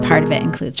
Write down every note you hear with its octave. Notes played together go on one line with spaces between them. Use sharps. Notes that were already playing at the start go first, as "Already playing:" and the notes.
Already playing: B2 G#3
G#4 A#4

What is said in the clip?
part of it includes